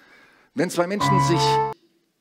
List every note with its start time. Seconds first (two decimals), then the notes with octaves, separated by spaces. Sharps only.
1.00 C#2 B5
1.32 A4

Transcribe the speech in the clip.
Wenn zwei Menschen sich